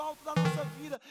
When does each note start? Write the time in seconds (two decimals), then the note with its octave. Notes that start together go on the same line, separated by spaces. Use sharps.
0.37 E3
0.45 D#3